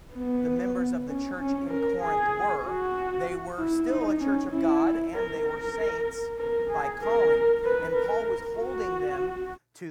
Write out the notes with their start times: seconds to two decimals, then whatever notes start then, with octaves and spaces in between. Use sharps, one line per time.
0.13 B3
1.08 C#4
1.39 C#4
1.70 A#4
2.01 G#4
2.65 F#4
3.58 E4
3.89 D#4
4.21 C#4
4.51 E4
5.14 A#4
5.45 A#4
6.39 A#4
6.70 G#4
7.02 A#4
7.64 B4
7.95 A#4
8.58 F#4